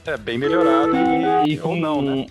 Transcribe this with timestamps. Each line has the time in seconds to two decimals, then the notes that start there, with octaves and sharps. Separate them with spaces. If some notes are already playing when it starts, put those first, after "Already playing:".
0.44 E4 A4 B4
0.93 C4 F#5
1.23 G#4 F#5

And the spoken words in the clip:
É bem melhorada e, E com ou não, né?